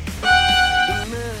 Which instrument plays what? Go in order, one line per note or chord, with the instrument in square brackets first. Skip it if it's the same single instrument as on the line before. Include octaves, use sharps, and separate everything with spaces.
[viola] F#5 G5